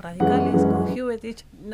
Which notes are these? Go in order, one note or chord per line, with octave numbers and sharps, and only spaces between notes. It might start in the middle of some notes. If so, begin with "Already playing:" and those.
F#2 E3 G#3 C#4 F#5
F#2 E3 G#3 C#4